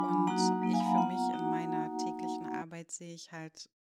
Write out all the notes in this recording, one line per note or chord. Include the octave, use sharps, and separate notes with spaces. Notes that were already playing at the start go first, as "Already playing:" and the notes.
Already playing: F#3 D4 F4 G#5 B5
F#3 A#3 D#4 F#4 F#5 A#5
F#3 A#3 D#4
F5 G#5
B5
F#5 A#5
B3 F4 F#5 A#5
A#3 D#4 F#4